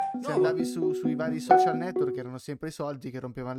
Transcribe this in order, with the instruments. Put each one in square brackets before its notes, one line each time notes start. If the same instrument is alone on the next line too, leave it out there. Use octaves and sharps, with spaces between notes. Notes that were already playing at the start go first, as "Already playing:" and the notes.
Already playing: [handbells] G5
B3
F#4
B3
F#4
B3
B3
F#4 F#5
B3
F#4